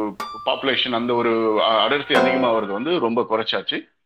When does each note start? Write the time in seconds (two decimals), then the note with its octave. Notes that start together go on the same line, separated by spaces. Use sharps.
0.20 D6
2.15 F#3 B3 C4 C5 E5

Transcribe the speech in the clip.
பாப்புலேஷன் அந்த ஒரு அடர்த்தி அதிகமாக வருது வந்து ரொம்ப குறைச்சாச்சு.